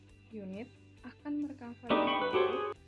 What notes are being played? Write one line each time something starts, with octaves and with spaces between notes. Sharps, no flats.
A3 B3 D4 D#4 G4
G5 B5 C#6
B4
F#4 G4 A4 C5 C#5
G#4